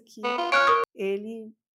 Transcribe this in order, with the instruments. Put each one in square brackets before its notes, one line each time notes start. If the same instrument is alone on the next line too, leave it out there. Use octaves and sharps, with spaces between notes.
[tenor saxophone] B3
F4
[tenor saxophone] C#5 [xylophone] F6 F#6 D7
[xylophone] A#4 C#6 D#6